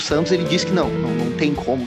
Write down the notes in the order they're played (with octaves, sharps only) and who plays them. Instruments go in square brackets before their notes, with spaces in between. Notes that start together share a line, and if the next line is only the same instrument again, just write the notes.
[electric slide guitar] D4 [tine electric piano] B4
[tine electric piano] B4
[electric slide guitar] A3
[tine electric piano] C5
[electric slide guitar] E3 [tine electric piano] B4
[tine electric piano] A#4
[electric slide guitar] E3 [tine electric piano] A4
[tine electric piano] A#4
[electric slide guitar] G#3
F3